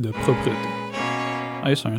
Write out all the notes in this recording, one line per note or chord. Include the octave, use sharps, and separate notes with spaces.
A#2 G#3 C#4 B4
B4
B2 A#3 C#4 C#5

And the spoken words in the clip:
de propreté. Est-ce un